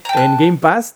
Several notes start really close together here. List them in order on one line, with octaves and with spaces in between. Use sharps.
A#5 G5 A5 F#6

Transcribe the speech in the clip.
en Game Pass